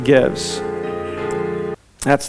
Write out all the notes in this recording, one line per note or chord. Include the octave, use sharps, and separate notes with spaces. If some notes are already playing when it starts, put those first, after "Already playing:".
Already playing: F2 D3 F3 G#3
F2
D3 F3 G#3
F2 D#5
D3 F3 G#3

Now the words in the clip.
gives. That's